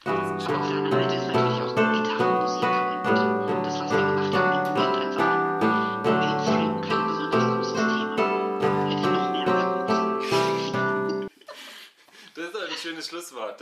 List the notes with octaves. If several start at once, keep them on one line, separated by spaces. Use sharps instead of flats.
G2 E3 B3 F#4
G2 D3 G3
C3 F#3 C4
B2 A3 E4
A3 D4 A4 C5
F#3 B3 F#4
F#3 B3 F#4 B4
A2 G3 B3 D4
D3 F#3 B3
G2 D3 G3 D4
F#3 B3 D4 F#4
G3 C4 E4
E3 B3 D4 G4
A2 G3 D4 G4
D3 F#3 A3 D4
G2 E3 A3 C4
A3 C4 E4 G4
B2 A3 C4 G4
A3 D4 F#4 C5
G3 B3 E4 A4
G2 D3 G3 B3
F#3 C4 G4
F#3 C4 G4
A3 E4 G4
C3 E3 G3
C3 G3 D4